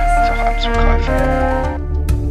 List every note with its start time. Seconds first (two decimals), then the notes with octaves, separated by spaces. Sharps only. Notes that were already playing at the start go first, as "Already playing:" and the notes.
Already playing: F5
0.20 A#3
0.64 A#3
1.07 C4 D#5
1.18 C#5
1.24 G5
1.30 F5
1.41 G#5
1.51 A#5